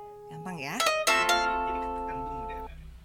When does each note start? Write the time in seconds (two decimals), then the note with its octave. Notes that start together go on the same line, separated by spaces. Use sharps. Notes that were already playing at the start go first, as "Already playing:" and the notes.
Already playing: G#4
0.80 E5
0.86 D#5
1.07 A3 C4 F4 A4 E5
1.29 F5